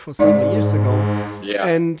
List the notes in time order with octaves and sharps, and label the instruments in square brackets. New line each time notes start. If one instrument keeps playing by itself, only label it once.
[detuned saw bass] G#2 [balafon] G#3 D#4 D5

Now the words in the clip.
for several years ago. Yeah. And